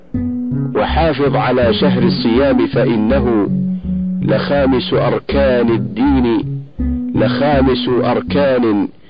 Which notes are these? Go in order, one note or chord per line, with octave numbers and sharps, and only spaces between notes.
F#2 B3
C#3
C#2
C#3
F#2 G#3
F#3
C#3 F#3
B3
D#2 C#4
C#3 B3
C#2 G#3
C#3 F#3
D#2 F#3
C#3
D#2
C#3
C#2 G#3
B2
C#2
C#3
C#2 B3
B2 B3
C#2 B3
B2
F#2